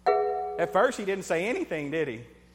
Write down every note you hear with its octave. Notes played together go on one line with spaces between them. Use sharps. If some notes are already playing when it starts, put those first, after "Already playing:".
G#4 B4 E5 F#5